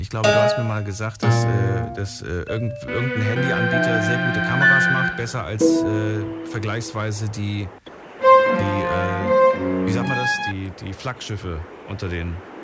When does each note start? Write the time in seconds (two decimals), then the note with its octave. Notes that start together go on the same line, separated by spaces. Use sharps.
0.24 G#3
1.23 A#2
2.47 D5 E7
2.88 B3 C#7 E7
3.36 F3 B4 G5
3.71 D#4 E5 G6
4.61 F#6 A6
5.61 E4 B4
8.22 C5
8.54 F3
9.26 C5
9.57 F#2
10.07 G#5